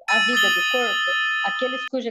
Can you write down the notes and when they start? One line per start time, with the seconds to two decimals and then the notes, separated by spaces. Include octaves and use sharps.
0.08 E6 A6 D#7
0.33 D#6 A6 G7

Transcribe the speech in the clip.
a vida do corpo, aqueles cuja